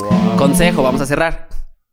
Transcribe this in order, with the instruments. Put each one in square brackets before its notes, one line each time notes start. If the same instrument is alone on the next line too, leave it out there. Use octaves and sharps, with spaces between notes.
[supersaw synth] F3 A3 [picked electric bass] F#3 G#3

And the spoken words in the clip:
Wow. Consejo, vamos a cerrar.